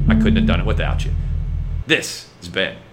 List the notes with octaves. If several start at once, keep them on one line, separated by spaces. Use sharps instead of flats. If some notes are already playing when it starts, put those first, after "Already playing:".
Already playing: E1 D#2 C#3
A3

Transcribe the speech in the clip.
I couldn't have done it without you. This has been